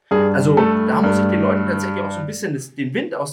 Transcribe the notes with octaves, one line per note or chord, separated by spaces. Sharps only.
G2 G#4
A3 A4
G2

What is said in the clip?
Also da muss ich den Leuten tatsächlich auch so ein bisschen das, den Wind aus